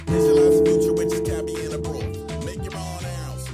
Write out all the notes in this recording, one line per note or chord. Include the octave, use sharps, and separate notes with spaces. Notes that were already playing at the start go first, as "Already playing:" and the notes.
D2 F3 E4